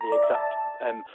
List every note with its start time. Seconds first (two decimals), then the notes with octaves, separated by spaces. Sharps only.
0.01 A#5
0.12 D5
0.23 E5
0.35 A5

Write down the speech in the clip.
the exact um,